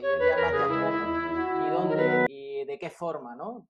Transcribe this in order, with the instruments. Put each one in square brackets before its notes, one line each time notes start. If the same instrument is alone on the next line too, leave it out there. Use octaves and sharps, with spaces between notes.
[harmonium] E2 [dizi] C#5
[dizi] B4
[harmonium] E2
[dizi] A#4
[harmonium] C#3
[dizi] G#4
[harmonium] G#3 [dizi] E4
[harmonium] E2 [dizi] E4
[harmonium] E2 [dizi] E4
[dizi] E4 [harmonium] F#4
[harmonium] D#3
F#3
[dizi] A#4
[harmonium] B3 [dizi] B4